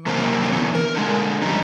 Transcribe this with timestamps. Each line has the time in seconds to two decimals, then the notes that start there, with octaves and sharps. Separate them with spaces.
0.06 F#2 C3 A#3 C4
0.53 D3 E3 B3
0.75 A#4
0.95 D3 G#3
1.42 F2 G3 D#4